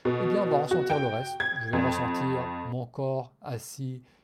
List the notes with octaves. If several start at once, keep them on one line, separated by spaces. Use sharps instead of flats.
B2
F#4
G5
G#6
F2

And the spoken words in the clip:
eh bien on va ressentir le reste. Je vais ressentir mon corps assis